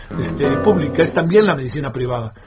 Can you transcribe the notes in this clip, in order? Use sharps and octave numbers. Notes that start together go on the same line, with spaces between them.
E2 G#2
G#1 F#2 C3 B3 B4 D5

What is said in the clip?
este, pública, es también la medicina privada.